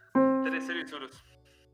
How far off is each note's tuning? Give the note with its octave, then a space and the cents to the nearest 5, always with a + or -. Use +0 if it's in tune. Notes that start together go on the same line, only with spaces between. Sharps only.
C4 +20